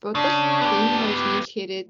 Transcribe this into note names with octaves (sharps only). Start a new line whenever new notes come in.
C#3 D4
B3 G4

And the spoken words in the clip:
буудал. Тэгээ энэ хоёр нийлхээрээ